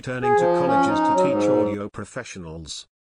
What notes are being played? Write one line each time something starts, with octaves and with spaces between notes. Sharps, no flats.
G#4
F3
C#4
D#4
F#3
G#2